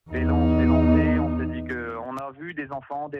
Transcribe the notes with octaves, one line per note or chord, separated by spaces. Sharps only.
E2 D#4